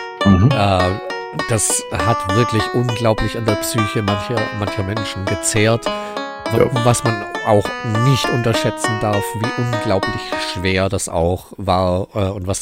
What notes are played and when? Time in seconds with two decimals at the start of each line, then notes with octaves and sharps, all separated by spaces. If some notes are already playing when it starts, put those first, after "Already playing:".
Already playing: F#4 A#4
0.21 D5
0.51 C#4
0.80 F#4
1.10 A#4
1.39 F#4
1.70 B4
2.00 D4
2.29 D4
2.59 F#4
2.89 B4
3.18 C4
3.48 E4
3.78 G4
4.08 G#3
4.37 C4
4.67 E4
4.97 C#4
5.27 E4
5.56 G#4
5.86 G#3
6.17 C#4
6.46 E4
6.76 D4
7.06 F4
7.35 A4
7.65 B3
7.95 D4
8.24 F4
8.54 D#4
8.84 F#4
9.13 A#4
9.44 B3
9.73 D#4
10.03 F#4
10.32 D#4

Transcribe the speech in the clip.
mhm. äh, das hat wirklich unglaublich an der Psyche mancher, mancher Menschen gezehrt. Ja. Was man auch nicht unterschätzen darf, wie unglaublich schwer das auch war äh, und was